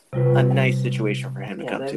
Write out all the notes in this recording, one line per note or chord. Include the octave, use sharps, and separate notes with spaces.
C3 G3 F4 B4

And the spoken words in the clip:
a nice situation for him to come they've to.